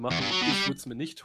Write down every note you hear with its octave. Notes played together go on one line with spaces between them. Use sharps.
E2
G2
F#3
B2
G3